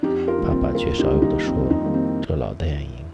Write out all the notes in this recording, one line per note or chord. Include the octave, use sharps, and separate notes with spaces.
F2 D#4 G4
F4 A#4
D#3 G3 A#3
C4 F4
F2 F4 A#4
D#4 G4
D#3 G3 A#3
D#4
F2 C4
D#4
D#3 G3 A#3
C4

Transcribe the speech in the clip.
爸爸却少有的说：“这老电影